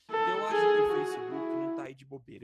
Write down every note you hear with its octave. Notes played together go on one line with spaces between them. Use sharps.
A4
G#4
F#4
E4